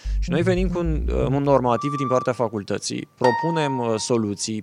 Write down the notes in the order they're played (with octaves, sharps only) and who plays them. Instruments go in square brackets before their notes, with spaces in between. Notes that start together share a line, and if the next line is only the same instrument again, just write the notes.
[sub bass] G1
F3
A#2
G1
F3
A#1
A#1
C#3
[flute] D6
[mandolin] A#5